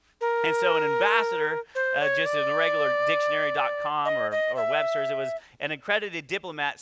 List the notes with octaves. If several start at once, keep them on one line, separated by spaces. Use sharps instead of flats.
A#4
C5
C#5
D5
D#5
D#5
E5